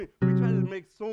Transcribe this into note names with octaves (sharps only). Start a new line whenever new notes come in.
C3 F#3